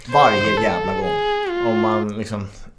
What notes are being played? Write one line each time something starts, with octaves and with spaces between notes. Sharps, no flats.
C5
A4
G#4
F4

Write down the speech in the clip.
Varje jävla gång. Om man liksom